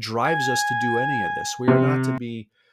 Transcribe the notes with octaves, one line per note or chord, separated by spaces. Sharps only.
G#5
C3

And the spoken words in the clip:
drives us to do any of this. We are not to be